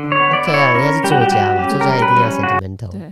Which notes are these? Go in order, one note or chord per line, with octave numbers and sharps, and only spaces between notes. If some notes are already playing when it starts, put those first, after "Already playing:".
Already playing: D3
C#5
B3
D5
E4
C#5
C#4 A#4
G3 G4
F#4
G4
G3 F#4
C#4 G4
A#4
G3
B4
C#4
C#3 F#4